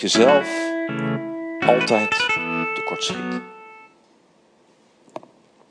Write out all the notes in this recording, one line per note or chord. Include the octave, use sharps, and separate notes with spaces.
F#3 A3 C#4 E4
F#4
E4
C#3 E3 A3 C#4
E3 A3 C#4 F#4
B4
A4
A4
B4
A4
E3 B3
F#3 B3